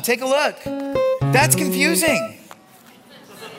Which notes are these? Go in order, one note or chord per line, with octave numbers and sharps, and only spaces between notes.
C#4
C5
C#3
C3
F#3
E5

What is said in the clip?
Take a look. That's confusing.